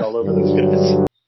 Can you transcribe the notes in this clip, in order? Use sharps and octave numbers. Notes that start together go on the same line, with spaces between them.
G2 D3 F#3